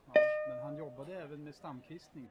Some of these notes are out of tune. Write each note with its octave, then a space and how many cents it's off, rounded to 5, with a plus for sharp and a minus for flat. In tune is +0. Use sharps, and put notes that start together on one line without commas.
D#5 -35